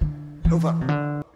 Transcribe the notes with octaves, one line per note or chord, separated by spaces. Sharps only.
D3
E3
C3
D3